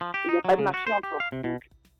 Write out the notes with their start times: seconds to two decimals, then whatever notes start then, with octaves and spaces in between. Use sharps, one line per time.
0.01 F3
0.14 G4
0.29 D#4
0.45 F#3
0.59 C#3
0.74 F#4
0.87 C5
1.03 G4
1.20 F5
1.32 C3
1.44 B2